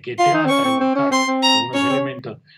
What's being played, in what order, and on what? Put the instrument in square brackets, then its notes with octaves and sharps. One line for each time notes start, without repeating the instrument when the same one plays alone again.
[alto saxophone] F4 [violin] C6
[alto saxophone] D#4
C4
[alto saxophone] C#4 [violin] C#6
[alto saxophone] C4
C4
C#4
[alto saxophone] C4 [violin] C6
[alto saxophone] C4
[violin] A#5
[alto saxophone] C#4 [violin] C#5
[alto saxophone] C4
C#4